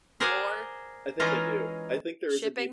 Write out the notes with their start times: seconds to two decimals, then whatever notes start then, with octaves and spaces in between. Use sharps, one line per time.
0.20 G#4 A#4 C5 D5 F#5 G#5
1.20 E3 G#3 C#4 D#4 F4 A#5